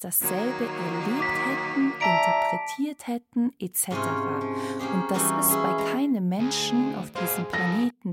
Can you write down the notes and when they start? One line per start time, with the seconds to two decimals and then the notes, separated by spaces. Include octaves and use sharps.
0.20 D#3 F#3 A#3
1.20 D6 B6
2.01 D5 E5 A5 A#5 B6 D7
3.91 G#2 C3 C#4 F4
4.41 F3
4.79 A#3 C#4 G4 G#4
5.14 E3 G3 A#3 C#4 D#4 F#4
5.48 C#4 E4 G#4
5.78 G#3 A#5
6.39 D2 G#4
7.15 G#2 B2 G#4 C5 F5
7.53 F#2 C#3 F3 A4 A#6